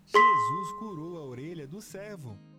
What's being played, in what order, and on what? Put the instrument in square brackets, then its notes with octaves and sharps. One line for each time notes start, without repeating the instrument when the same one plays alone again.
[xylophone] G#4 C6 B6